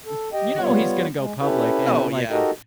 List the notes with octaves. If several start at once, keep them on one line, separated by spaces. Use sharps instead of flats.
A4
G4 D#5 G5
G3 B3 F4 C#5
G#3
C#4 E4 G4 A4 B4
D#4 F#4 G4 A4 A#4 D#5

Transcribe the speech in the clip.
you know, he's gonna go public. And oh like, yeah,